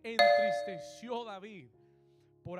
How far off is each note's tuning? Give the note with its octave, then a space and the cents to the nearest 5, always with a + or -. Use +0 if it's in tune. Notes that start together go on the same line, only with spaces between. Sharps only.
D5 -15 F5 +0